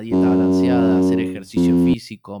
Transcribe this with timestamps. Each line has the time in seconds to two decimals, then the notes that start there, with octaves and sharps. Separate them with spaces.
0.12 F#2
1.56 F2